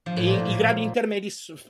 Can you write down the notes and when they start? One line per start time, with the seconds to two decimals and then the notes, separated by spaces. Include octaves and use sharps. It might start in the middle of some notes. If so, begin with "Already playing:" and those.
0.06 F3
0.16 A2
0.27 A#2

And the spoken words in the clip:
E i gradi intermedi